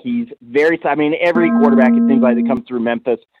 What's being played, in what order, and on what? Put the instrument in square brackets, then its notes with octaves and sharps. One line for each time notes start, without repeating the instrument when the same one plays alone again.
[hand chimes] A#3